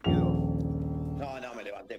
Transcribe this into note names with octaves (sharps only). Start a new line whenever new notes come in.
D#1 A#1 F7